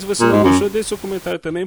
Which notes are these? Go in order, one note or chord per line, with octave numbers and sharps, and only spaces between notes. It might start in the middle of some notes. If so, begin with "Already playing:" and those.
A#2
G#2
F#2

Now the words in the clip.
Se você não gostou, deixe seu comentário também.